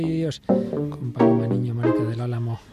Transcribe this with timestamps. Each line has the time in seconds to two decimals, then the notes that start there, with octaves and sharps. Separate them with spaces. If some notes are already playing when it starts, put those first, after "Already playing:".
0.04 C#2
0.49 G2 A#2 F#3 G3 C4
0.73 D#2 D3
1.19 D3 A#3 E4 G4 A#4 C#5
1.51 G2
1.83 D#4 E4 G#4 C5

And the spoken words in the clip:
Dios, con Paloma Niño, Mónica del Álamo